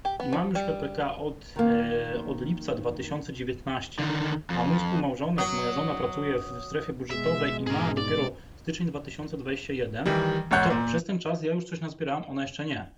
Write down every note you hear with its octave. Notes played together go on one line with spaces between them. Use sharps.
G4
B3
F3
G3
D#3 A#3
D3 D#3
F2
F#3 D#6
B2 G#3 E5
G#2 G#4 A#4
D5
D#3 E3 G3
E1 G#2 C#5 F#5 G6
A#2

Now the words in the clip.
i mam już PPK od, e, od lipca 2019, a mój współmałżonek, moja żona pracuje w strefie budżetowej i ma dopiero styczeń 2021, no to przez ten czas ja już coś nazbierałam, ona jeszcze nie.